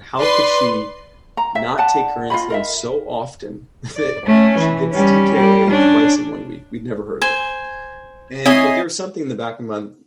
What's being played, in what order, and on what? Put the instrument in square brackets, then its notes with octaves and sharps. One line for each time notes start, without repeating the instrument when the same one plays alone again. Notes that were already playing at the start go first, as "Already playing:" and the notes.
[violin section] B4 C6 [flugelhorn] D5
[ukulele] A#5
E5
D5 F#5 A5
F4 C5 D#5 B5
A#4 D#5 E5
[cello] D5
A3 C#4
E3
G3 C#4
G3
C#4 D4
[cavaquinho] C5 G#5
[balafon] C4 [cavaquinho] E4 D#5 G#5 [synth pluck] C#5 D#6 C7